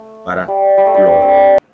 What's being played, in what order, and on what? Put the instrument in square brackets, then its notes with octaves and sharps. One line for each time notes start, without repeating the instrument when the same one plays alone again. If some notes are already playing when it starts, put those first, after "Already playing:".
Already playing: [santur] A3
G3
G3
A3
G3
D4
C4